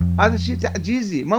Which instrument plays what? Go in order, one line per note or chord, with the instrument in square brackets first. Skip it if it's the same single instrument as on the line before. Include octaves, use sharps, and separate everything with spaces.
[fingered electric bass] F2